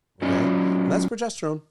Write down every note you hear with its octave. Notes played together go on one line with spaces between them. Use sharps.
F#3 C#4 D#4 F4 D5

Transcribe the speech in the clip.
Okay. And that's progesterone.